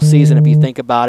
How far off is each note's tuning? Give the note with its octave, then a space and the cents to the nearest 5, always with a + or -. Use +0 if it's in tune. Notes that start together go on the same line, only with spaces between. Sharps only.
D#3 -45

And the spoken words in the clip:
season if you think about